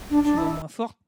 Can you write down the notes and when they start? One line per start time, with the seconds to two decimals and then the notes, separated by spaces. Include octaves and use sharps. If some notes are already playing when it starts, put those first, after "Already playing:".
0.10 D4
0.24 D4
0.38 E4